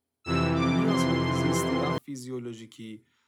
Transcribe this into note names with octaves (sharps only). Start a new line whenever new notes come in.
F2 C3 E3 E6
D6
C6